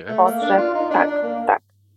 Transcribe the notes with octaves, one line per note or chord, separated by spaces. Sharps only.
A3
A#3
D4
F4
D#4
D4
D4
A#3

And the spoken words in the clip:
swoich potrzeb. Tak, tak.